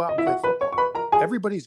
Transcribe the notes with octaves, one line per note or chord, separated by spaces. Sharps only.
D#5
E4 E5
F#4 F#5
B4 B5
C#5 C#6
C#6
B4 B5
A#4 A#5
G#4 G#5